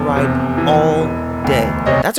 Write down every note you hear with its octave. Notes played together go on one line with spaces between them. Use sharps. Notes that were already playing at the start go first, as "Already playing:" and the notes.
Already playing: F1 E2
C3
E3
E1
D2
C3 C#5 D#5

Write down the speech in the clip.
ride all day. That's